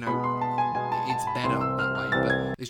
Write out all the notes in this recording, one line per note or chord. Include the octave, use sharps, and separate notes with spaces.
B2 G#3 B3 B5
C6
A5
G#5
B2 G#3 B3 G#5
A5
A5
B5
C2 C3 E3 C6
E6
F6
F6
C2 C3 E3 A6
G#6